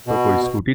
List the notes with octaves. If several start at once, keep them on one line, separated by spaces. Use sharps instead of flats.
B2